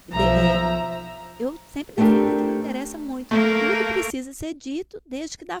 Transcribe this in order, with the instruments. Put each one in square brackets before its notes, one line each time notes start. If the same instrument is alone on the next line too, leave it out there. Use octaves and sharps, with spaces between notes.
[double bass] B1 F3 [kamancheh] E5 A#5
[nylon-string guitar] A3 B3 C4 D4 G4 A#4
[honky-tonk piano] A3 [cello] A#3 A#4